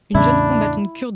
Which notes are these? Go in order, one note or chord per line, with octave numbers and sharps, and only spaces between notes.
E2 A2 C#3 D4 E4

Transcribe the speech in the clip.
une jeune combattante kurde